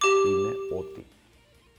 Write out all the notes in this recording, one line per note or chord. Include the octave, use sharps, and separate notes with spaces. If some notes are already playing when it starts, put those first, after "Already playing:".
G4 D6